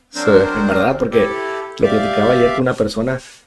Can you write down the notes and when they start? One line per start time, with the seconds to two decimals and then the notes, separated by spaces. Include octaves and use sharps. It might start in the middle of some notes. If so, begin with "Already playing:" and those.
0.15 F#3 C4 D4 A#4 C5
1.12 E4 G4 A4
1.83 G4 D5 E5 F5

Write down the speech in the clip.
sí, En verdad, porque lo platicaba ayer con una persona.